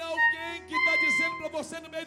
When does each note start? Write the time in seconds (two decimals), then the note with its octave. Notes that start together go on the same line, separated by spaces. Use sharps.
0.17 A#5
0.74 C6